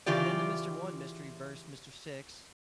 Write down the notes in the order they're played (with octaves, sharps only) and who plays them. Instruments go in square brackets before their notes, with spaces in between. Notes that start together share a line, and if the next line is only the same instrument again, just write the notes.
[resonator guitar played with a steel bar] C#3 E3 F4 G4 D5